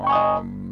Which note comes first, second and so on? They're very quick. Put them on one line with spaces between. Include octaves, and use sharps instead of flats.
G5 C#6 G#5 D#6 D#5